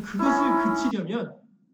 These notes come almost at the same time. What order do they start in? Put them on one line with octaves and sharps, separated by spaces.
E4 D#4 C#4